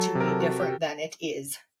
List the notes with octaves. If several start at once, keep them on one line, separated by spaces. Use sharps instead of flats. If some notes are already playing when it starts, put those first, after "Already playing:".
Already playing: F#3 A4
C3
A#4
A4
F#4
G4